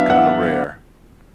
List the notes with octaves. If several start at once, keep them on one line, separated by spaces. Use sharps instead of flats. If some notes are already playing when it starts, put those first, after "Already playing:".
Already playing: F#3 B3 D4 E5 F5
F#5